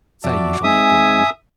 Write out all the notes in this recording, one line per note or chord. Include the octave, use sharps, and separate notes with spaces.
F2 F#4 D5 E5 A5 D6
G#3 C4 D#4 E5 G#5 D#6